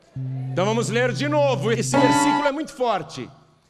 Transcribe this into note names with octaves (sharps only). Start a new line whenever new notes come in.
C3
C#3 G3 C#4 D4 A5 B5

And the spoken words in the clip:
Então vamos ler de novo, esse versículo é muito forte.